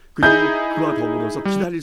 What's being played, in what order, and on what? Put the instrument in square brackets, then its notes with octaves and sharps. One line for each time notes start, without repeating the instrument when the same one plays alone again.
[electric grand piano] D#4 E4 G#4 [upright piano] G6
[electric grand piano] G3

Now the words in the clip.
그리고 그와 더불어서 기다릴